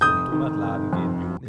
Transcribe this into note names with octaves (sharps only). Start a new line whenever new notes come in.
F1 D#6 G6
D#3
F1
F2